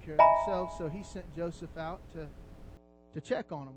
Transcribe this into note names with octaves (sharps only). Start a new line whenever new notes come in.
D#5 E5 G#5 A#5 B5